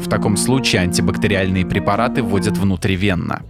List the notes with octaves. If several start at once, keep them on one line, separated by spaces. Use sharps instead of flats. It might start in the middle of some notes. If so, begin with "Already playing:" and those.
Already playing: F3
A#2
A#2
A#3
F3
A#2
A#2
A#3
F3
D#4
A#2
A#3
F3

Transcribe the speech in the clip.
В таком случае антибактериальные препараты вводят внутривенно.